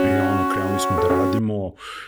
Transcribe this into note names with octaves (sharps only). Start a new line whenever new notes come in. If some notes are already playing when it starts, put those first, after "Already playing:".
Already playing: C#4 F#4
A4
C#4 F#4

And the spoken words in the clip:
i ono, krenuli smo da radimo